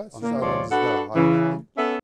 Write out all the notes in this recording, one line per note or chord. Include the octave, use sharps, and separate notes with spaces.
A#3
D#2 F3 G#3 F4 C#5 D5
D4 F#4 A4 B4 F#5
C#3 E3
B3 C#4 A4 E5